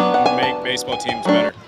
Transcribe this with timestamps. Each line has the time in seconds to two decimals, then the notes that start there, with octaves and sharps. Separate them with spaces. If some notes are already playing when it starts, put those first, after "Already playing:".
Already playing: F#3 B3 D4
0.14 F#5
0.26 G#5
0.43 A5
0.92 G#5
1.09 G#5
1.25 F#3 A3 D4